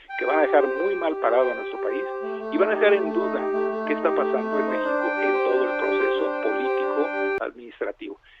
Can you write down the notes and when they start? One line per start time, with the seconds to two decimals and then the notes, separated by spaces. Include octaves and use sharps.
0.09 G5
0.26 G4
0.42 G4
0.58 C5
0.75 G5
0.91 G4
1.07 G4
1.24 C5
1.40 G5
1.56 G4
1.72 G4
1.89 C5
2.06 G4
2.22 A3
2.39 A3
2.55 D#4
2.71 G4
2.87 A3
3.04 A3
3.20 D#4
3.37 G4
3.53 A3
3.69 A3
3.85 D#4
4.03 G4
4.19 A3
4.35 A3
4.51 D#4
4.67 C5
4.84 D4
5.01 G5
5.17 G4
5.34 C5
5.49 D4
5.66 G5
5.82 G4
5.99 C5
6.15 D4
6.31 G5
6.47 G4
6.64 C5
6.81 D4
6.97 G5
7.13 G4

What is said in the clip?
que van a dejar muy mal parado a nuestro país y van a dejar en duda qué está pasando en México en todo el proceso político administrativo.